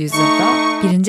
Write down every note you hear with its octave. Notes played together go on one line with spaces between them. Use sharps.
A3 D#4 C#6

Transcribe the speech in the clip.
yüzyılda 1.